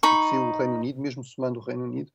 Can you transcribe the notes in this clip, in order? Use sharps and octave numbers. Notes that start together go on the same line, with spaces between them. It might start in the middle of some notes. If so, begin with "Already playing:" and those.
D#4 B5 C#6